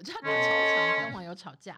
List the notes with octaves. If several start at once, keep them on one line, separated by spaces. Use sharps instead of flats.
C#4 A4 D#5 C6